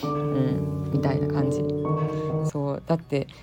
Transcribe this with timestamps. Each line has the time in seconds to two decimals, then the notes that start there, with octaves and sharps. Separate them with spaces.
0.03 D3 D6
0.48 F#2
0.93 D3
1.39 D3
1.85 D#3 C#6
2.30 D#3